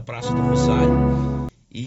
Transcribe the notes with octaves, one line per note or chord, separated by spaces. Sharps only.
C#2 C#3 E3 B3